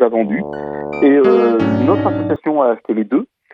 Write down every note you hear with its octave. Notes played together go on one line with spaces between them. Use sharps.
D2
F#6
C4 D#6 D7
G#3 A#3
B1 G#2 F#3 C#4 D4
D#5